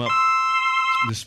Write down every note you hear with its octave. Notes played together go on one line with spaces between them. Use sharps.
C6 E6